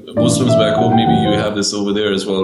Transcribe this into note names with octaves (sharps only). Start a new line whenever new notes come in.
A1 G2 E3 A3 D5
F#2 E3 A3 E5
B1 A2 G3 F#5
G5
F#1 F#2 E3 G3 F#5
C5